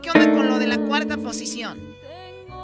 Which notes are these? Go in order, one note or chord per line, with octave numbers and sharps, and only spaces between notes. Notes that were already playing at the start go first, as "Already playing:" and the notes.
A3 A#3 D4 D#4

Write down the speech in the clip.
¿Qué onda con lo de la cuarta posición?